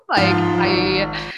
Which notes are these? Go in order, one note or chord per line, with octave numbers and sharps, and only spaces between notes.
G#2 F3 F4
G#1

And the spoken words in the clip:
Like yeah. I,